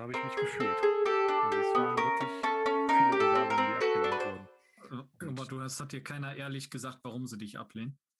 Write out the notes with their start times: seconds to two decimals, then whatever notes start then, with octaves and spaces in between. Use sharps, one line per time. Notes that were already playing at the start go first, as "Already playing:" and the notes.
0.14 C4 A#4
0.37 G#4
0.60 C4 A4
0.83 G#4
1.06 G4 A4
1.28 D4
1.52 G4
1.75 B3
1.97 C#4 A#4
2.20 C#4
2.43 C#4 A4
2.66 C#4
2.89 D#4 A#4
3.12 G4
3.20 A4
3.35 C4
3.50 A#4
3.58 C4
3.80 F#4 A4 B4
4.04 D4
4.12 B4
4.20 C5